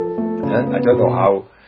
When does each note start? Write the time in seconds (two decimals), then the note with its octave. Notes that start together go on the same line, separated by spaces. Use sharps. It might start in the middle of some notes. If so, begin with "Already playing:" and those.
Already playing: F3 A4
0.18 A3
0.43 C#3
0.66 B3
0.92 B2